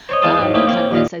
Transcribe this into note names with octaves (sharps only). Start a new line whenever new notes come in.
C5 C#5 D#5
E2 G#3 F5 A5 C6 D#6
G#2 F#3
A3 A#3 C4 C#4 D#4 E4
A#3 C4 C#4
D#2 A#2 F5